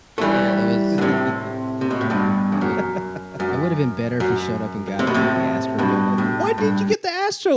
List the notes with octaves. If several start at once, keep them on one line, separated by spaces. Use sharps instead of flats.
A3
E3 G3
D3
A2 C3
C3
B2
A2
G2 B2
E2
F#2
F#2
F#2
C3
B2
A2 C3
G2 B2
A2
G2